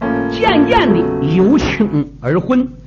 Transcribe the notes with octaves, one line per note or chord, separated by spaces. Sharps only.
A2 F3 A#3 C#4
A2 F3 A#3
E2 C#3 F#3 A3